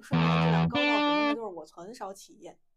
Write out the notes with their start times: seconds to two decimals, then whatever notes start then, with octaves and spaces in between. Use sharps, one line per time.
0.13 E2
0.75 D4